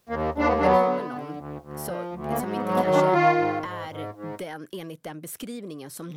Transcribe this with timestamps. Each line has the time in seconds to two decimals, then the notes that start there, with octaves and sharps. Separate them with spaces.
0.09 D#2 A#3
0.34 D#2 D4
0.47 B3
0.59 F#3 D4
0.66 B3
0.85 D3
1.11 D3
1.36 D2
1.61 D2
1.87 F3
2.12 D2
2.29 A#3
2.37 G#2 B3
2.56 B3
2.62 F#3
2.75 B3
2.88 D#3
2.94 D4
3.12 D#3 F4
3.38 G#2
3.64 G#2
3.88 G#2
4.14 G#2